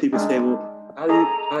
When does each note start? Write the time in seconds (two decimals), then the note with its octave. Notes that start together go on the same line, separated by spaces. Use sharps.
0.13 G#3 D4 D#4
1.09 G#4 A4 D#5 A#5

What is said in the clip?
people say, "Well, how do you how